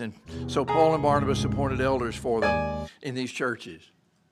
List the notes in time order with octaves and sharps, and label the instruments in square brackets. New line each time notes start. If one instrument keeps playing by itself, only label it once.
[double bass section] E2 C3
[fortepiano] G#4 A#5
[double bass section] F1 C#2 G#2
[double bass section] D#2 G#3 [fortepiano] D5 G#5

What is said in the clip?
And so Paul and Barnabas appointed elders for them in these churches.